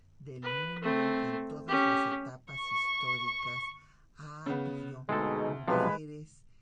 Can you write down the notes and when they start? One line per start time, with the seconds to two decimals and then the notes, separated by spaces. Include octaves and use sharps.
0.42 B4
0.82 A3 C4
1.68 C#4 G4
2.54 C#6
4.46 C#3 B3
5.09 D2 B2 G#3 C4 D#4 G#4 A4
5.68 B1 C3 F3 G#3 B4